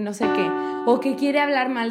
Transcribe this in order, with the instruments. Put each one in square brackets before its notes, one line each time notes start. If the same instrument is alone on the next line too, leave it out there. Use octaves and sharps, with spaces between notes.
[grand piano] D4 F#4